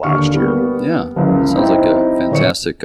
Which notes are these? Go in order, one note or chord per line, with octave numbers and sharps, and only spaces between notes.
D#2 D3 C#6 F6
G3 A#3 B3
F#1 C#2
C4 D#4 E4 G4 C5
D#1 C#5 C#7